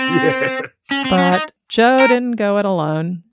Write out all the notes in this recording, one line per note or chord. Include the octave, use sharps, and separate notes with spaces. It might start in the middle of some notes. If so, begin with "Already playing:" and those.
Already playing: C4
C#4
C4
C#4
D#4
A#4